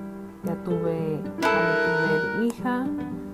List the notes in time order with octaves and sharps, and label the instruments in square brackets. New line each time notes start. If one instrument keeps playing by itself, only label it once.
[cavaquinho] E4 A4 [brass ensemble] A#4 [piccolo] F#6